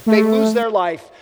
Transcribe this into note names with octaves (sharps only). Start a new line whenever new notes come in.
A3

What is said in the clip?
They lose their life.